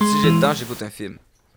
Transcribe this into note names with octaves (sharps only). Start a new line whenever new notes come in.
G#3 C6
E3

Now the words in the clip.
Si j'ai le temps, j'écoute un film.